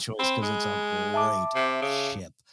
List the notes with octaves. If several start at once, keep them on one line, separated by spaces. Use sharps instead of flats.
C4 B5
G#3
E5 A5 D6
C3
C#3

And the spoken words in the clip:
choice because it's a great ship.